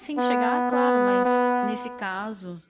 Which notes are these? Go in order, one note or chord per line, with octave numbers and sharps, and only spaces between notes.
B3
B3
B3